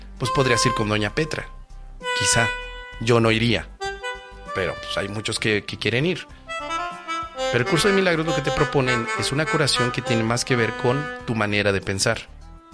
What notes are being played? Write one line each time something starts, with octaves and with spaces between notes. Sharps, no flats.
C5
B4
G4
B4
D5
E5
D4
E4
F4
E4
C4
G3
A3
B3
C4
C4
B3
A3
A3
G3
A3
B3
C4
B3